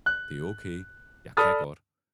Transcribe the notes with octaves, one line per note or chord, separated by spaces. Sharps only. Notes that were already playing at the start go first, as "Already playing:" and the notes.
F#6
A4 D5 B5 D#6 F6 A6